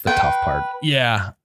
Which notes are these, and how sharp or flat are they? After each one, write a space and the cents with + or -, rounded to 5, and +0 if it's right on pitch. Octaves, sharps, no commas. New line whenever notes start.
B4 -10 G5 -25 C6 +40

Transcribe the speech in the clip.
the tough part. Yeah.